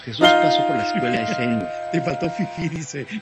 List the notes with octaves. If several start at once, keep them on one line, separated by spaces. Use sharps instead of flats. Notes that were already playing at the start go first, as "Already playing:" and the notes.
D#4 F4 F5 G7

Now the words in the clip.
Jesús pasó por la escuela escenia. Te faltó Fifi, dice